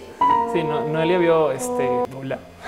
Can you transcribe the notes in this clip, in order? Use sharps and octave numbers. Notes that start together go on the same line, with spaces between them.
B5
A#3 A#5
B3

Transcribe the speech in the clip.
Sí, no, Noelia vio este,